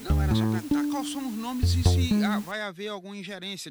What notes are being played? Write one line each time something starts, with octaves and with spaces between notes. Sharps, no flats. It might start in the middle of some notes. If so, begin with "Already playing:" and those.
D2
A2
D4
F2
F2
G#3